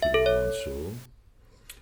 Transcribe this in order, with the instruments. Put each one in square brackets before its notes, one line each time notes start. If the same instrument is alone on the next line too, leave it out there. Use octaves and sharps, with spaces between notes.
[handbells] E5
A4
C#5